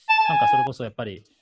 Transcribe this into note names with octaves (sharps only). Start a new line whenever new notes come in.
A5
A5
G#5